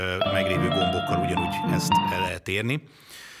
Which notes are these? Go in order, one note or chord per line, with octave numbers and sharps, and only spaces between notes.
E5
G2 D5
D3 F3 A#3
E5
G2 F5
D3 F3 A#3
G2 A5
D3 F3 A#3
G2 A#5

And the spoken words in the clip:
meglévő gombokkal ugyanúgy ezt el lehet érni.